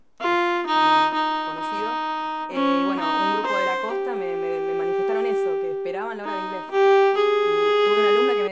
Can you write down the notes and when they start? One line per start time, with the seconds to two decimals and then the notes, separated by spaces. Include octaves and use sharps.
0.21 F4
0.67 D#4
1.14 D#4
1.60 D#4
2.53 C#4
2.99 D#4
3.46 C5
3.92 G4
6.24 D#4
6.71 G4
7.17 G#4